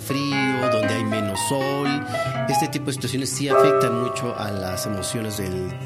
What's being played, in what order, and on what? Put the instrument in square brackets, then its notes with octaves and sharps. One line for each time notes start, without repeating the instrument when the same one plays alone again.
[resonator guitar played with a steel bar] C#5
G#3
D#5
C4
E5
A#5
F#4
B3
E5
A#3
G#5
D4
[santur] G4 C#5 D#5 E5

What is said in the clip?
frío, donde hay menos sol. Este tipo de situaciones sí afectan mucho a las emociones del